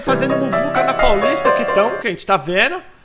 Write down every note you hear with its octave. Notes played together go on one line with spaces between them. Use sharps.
C3 E3 G3
C#5 D#5
D5 E5
E5 F#5
D#5 F5
C#5 D#5
C5 D5
C5 D5